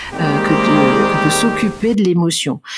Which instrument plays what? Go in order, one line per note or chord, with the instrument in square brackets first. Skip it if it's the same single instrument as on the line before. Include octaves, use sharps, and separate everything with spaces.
[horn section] D#3 G3 G4 [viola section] G#3 A#3 C4